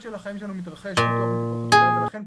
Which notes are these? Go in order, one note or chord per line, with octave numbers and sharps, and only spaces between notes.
A#2
G#4